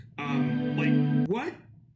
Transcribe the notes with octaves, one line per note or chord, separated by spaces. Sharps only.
D3 A3 B3 G6